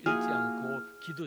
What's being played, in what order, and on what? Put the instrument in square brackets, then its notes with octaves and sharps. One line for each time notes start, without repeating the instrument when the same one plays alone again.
[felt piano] F3 E4 F#4 [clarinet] A#3 [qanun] G#4 [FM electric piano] F6